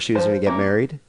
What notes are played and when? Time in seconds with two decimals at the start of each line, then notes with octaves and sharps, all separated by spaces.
0.15 F3 C5
0.47 A#3 C#4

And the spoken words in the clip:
she was going to get married.